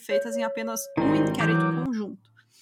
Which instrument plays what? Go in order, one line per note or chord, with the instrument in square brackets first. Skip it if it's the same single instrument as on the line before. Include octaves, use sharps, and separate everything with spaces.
[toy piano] C#5
[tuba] G#1 [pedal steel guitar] D#3 G3 C4 [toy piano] D4 E4 A#5
[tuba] E3 [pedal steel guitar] F#3 D6 G6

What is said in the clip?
feitas em apenas um inquérito conjunto.